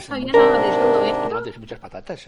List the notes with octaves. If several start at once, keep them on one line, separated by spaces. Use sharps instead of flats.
G#2 C3 D4 A#4